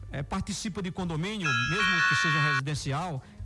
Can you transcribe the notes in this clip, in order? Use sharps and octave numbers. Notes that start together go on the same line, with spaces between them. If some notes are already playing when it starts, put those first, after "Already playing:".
E6 F6 G#6 D#7 E7
C#6 F#6 A#6 D7 G7
C#6 F#6 A6 E7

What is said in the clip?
participa de condomínio, mesmo que seja residencial,